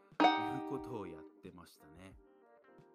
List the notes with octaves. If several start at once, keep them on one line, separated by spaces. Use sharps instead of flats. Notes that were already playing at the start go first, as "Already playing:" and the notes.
D#4 G4 F#5